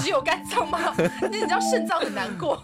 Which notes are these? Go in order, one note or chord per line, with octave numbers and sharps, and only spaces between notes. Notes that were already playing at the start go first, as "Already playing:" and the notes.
Already playing: A5
D4
G3
C6
E4 A5
A3
C4
A3
E4 A5
G5
A3
E5